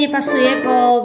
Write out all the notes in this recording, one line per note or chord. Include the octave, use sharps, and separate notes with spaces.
D4
F4 A4 C5 D5
D4 D#5
F4 A4 C5